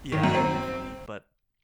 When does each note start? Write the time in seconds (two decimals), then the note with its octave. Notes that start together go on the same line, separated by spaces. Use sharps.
0.12 D#3
0.23 F#2
0.35 C4